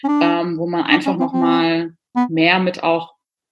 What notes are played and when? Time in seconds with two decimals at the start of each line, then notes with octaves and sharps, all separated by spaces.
0.04 C#4
0.08 D4
0.91 D4
1.06 C#4
1.20 C4
1.33 C4
2.16 B3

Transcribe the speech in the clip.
ähm, wo man einfach nochmal mehr mit auch